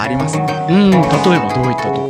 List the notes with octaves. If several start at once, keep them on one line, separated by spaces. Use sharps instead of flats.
C#3
D#3
D#3 F#3
D#3 F#3
C#3 E3
F#3 A3
G#3 B3
B3 D#4
D#4 F#4
E4 G#4
E4 G#4
F#4 A4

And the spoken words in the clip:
ありますね。うん。例えばどういったところ？